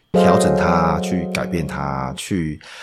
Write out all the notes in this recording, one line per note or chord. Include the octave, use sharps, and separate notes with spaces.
F#3 G#4 A4 C5 D#5 F5